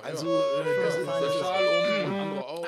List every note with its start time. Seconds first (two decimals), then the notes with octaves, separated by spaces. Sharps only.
0.24 C#5
0.63 B4
1.07 C#5
1.53 D5
2.07 G3